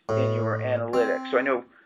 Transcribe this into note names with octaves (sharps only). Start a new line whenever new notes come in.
A2
C4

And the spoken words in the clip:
in your analytics? So I know